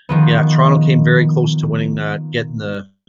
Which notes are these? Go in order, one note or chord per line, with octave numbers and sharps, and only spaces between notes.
D#3 F3 B3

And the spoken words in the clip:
yeah, Toronto came very close to winning that, getting the